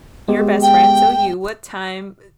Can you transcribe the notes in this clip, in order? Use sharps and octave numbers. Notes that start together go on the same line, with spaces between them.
G#3 B3 G4
G5